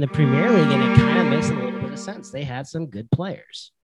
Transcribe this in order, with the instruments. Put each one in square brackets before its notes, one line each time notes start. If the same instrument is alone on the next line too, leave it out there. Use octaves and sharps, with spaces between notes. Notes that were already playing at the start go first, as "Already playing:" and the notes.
[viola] G3 A#3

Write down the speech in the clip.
the Premier League, and it kind of makes a little bit of sense. They had some good players.